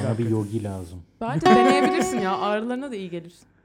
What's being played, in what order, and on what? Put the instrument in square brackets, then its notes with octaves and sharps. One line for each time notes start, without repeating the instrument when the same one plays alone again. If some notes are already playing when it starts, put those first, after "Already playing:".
[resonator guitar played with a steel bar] F#4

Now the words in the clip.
Sana bir hakikaten. yogi lazım. Bence deneyebilirsin ya. Ağrılarına da iyi gelir.